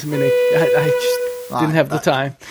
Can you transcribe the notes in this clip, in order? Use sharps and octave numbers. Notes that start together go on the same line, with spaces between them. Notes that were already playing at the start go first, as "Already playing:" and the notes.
B4